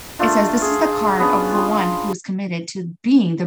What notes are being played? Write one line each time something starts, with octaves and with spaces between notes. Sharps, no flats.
A3 D4 F4
G#4
B3 C#4 D4 G#4
F4 C6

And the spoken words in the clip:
It says, This is the card of the one who is committed to being the